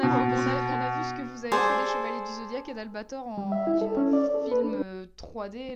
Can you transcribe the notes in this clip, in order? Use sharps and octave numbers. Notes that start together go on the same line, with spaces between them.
B2
G#4 A4 C5 D5
G3
E5
E4
A4
C#4
D5
A4
B4
D4